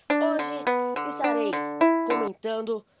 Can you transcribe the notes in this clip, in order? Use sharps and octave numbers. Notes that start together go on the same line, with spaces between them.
D4
D3
B3
D3
D4
D3
E4
D3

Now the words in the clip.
Hoje estarei comentando